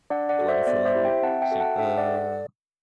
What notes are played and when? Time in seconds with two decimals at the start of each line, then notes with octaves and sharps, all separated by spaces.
0.10 D4 D5 F#5
0.29 D5 F#5
0.39 F#4 A4
0.49 C5 E5
0.67 B3 D5
0.86 C5 E5
0.95 E4 G4
1.04 E5 G5
1.22 C4 F#5 A5
1.42 E5 G5
1.51 F#4 A4
1.60 F#5 A5
1.79 D4 E5 G5
1.98 D5 F#5
2.07 A4
2.16 D5